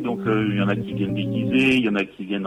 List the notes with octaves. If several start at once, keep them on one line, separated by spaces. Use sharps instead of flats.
G3
B2
A#2
G3 B3
G3 A#3
A#2 C4
A#2 D4
G3 C#4
C4
G3
C#4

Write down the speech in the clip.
Donc euh, il y en a qui viennent déguisés, il y en a qui viennent